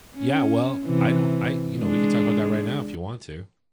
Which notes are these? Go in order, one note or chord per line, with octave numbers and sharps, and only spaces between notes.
C#4
C3 E3
G#3 D4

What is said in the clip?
Yeah. Well, I don't. I you know we can talk about that right now if you want to.